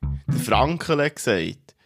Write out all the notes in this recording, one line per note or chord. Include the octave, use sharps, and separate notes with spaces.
C#2
C#3 E3 B3
C#2